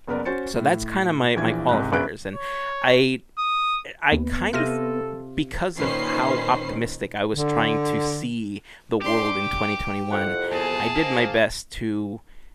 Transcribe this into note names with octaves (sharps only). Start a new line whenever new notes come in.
F#1 B3 A#4 D5
C#4 F#4 C5 A6 C#7
A2
A#1 E3 F3 G#6
C2 G#2 F#6
G1 F#2 G#4 B4 F#6 D7
C#5
D#6
D#2 B3
C3 F4 A4 F6 A#6 D#7
A#2 D#3 C#4 B4 C5 C7
D3
D4 G4 C6 D6
G5
C2 F2 F#5
E2 G#4 A5
G#2 A#3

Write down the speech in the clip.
So that's kind of my, my qualifiers. And I, I kind of because of how optimistic I was trying to see the world in 2021, I did my best to